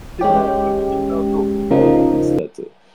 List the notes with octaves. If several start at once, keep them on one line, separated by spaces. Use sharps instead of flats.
G#3 C#4 G4
C#3 F3 A#3 D#4